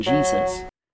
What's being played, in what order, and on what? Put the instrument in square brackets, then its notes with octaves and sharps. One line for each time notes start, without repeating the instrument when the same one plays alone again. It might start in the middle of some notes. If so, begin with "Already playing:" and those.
[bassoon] F#3